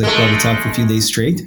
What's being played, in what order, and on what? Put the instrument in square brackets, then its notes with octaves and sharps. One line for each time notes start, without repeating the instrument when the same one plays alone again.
[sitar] G#3 A3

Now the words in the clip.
I could probably talk for a few days straight.